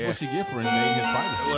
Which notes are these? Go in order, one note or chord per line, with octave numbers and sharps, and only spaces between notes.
G4
A#3 F#5
A#5 F6